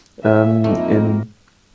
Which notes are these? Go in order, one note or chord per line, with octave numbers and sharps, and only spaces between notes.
C#3 E3 E5
F2 A3 A#3 C4 D#4 E4